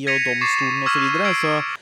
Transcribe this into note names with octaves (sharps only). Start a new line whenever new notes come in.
G#6 A#6 B6 C#7 D#7 F7
C#6 D6 A6 C7 E7
C#6 D6 E6 F6 G#6 E7
E6 G#6 C7 D7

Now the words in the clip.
og domstolen osv., så, videre, så